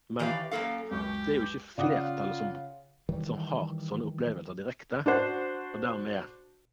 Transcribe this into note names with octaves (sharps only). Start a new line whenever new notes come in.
D#3 E3 G4 C#5 D5 F5
F#2 G3 A#3 A4 F5
C#2 F#2 G4 C#6
C#3 F4 D5 F#5 D6 D#6
D#3 E3 G3
D4 F#4 C5 F#5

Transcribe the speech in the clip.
Men det er jo ikke flertallet som som har sånne opplevelser direkte. Og dermed